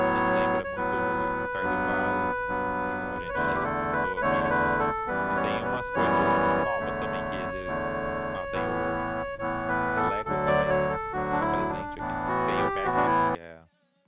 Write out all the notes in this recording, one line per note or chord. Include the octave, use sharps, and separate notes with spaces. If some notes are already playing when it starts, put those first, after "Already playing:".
Already playing: A2 F#3 B3 C#5
C#5
A2 F#3 B3 B4
G2 F#3 B3
G2 F#3 B3
C#5
E2 D3 A3 B4
G4
A4
B4
B4
E2 D3 A3 C#5
C#5
B4
A4
F#2 E3 G3 B3 B4
C#5
B4
F#2 E3 G3 B3 C#5
E2 D3 A3
E2 D3 A3
A2 E3 B3
A2 E3 B3 C#5
B4
A4
D2 D3 F#3 A4
D5
C#5
A4
D2 D3 F#3 F#4
D4
E4
D4
A2 E3 B3 D4
F#4
G4
A2 E3 B3 F#4
D4
E4